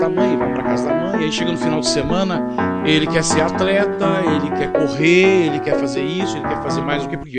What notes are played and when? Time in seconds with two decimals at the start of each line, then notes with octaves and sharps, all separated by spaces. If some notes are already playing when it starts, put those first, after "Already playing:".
Already playing: F#3
0.17 B2
0.40 C#2
0.65 B2
0.89 E4
1.14 A3
1.38 B2
1.61 B2
1.86 E4
2.09 A3
2.34 B2
2.58 F#2
2.81 G3
3.06 E3
3.30 F#2
3.55 F#2
3.78 G3
4.02 E3
4.27 F#2
4.52 F#4
4.75 C#4
4.99 F#3
5.23 A2
5.48 F#4
5.72 C#4
5.96 F#3
6.20 A2
6.44 D2
6.68 E3
6.92 C#3